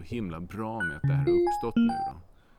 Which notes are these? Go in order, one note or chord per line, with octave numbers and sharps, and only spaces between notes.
F#6
C#3
F4
G#5
A#3
G5